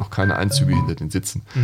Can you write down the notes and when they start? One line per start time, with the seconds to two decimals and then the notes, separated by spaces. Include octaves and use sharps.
0.22 G6
0.51 C#3
0.73 B3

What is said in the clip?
auch keine Einzüge hinter den Sitzen.